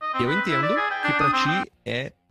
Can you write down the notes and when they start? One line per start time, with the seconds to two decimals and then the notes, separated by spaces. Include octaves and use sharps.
0.01 D#5
0.14 C4
0.28 B4
0.49 E4
0.63 D5
0.77 G#4
0.91 G5
1.04 D4
1.20 D#6
1.33 C4
1.47 G5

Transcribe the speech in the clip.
Eu entendo que pra ti é